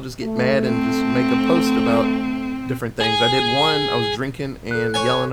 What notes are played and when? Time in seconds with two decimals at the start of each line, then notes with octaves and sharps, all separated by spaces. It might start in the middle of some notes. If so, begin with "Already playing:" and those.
0.23 A3
0.66 C4
3.01 G#4 G#5
4.71 A4 F#6
4.94 C#5 G#5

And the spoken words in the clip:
just get mad and just make a post about different things. I did one, I was drinking and yelling